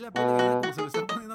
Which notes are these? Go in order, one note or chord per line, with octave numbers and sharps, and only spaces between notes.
B2 F#4
F#4
F#4
G#4
A4
D#5